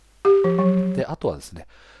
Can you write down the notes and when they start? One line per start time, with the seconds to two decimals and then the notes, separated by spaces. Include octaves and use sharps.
0.25 G4
0.44 F3
0.59 F#3